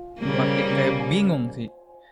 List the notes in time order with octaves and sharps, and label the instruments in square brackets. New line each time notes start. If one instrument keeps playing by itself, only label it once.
[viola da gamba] C#3 G3 A#3